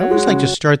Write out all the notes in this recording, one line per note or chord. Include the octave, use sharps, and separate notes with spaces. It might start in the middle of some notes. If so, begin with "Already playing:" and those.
Already playing: F#3
G#3
C#3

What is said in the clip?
always like to start